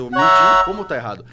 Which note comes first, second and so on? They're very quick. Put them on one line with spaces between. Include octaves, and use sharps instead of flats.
F#5 C#5 A#5 E5